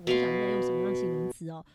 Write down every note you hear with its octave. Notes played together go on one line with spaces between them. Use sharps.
B2 F5 C6